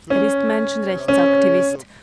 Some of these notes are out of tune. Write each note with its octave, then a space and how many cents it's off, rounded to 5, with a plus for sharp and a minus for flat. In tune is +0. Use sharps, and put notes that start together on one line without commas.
C#4 +0
C#4 +5